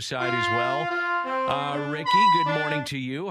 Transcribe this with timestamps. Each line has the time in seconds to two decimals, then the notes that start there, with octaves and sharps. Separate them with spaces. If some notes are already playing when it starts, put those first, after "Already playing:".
0.19 F4
0.90 F4
1.24 C4
1.71 D4
2.05 B5
2.46 D4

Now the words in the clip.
side as well. Uh, Ricky, good morning to you.